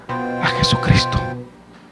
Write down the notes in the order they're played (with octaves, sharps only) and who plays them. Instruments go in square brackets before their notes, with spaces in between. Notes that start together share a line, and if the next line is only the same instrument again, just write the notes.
[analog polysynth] B2 B3 [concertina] F4 C5 G5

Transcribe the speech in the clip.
a Jesucristo.